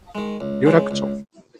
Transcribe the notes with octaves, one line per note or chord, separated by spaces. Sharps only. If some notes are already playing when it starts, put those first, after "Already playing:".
D#3 G#3
C#2
C#3 G#3
C#2